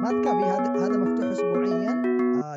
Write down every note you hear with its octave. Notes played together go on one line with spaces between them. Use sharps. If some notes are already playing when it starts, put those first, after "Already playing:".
Already playing: B3
G#4
G#5
C#5
B3
G#4
B3
E4
C#5
G#4
B3
E5
B3
F#4
B3